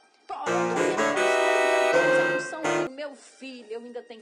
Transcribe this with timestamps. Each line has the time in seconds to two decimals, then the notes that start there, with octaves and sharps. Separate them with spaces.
0.46 A#2 F3
0.76 D3 E3 F3 G#3 A#3 F#4
0.98 A2 D3 C#5
1.16 D#4 F#4 G4 B4 D#5 E5
1.92 D2 D#3 F3 C#4 C5
2.63 A2 D#3 B3 D4 F4